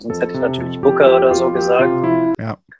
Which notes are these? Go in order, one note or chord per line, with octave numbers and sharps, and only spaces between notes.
F2 A4
C3
F2
F2 G4
F3 G4
F2 F4
F3 G4
C3 F4
F3 E4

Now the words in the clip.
Sonst hätte ich natürlich Booker oder so gesagt. Ja.